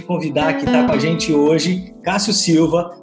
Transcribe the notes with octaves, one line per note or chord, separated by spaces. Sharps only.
C#4
B3
G#3
A3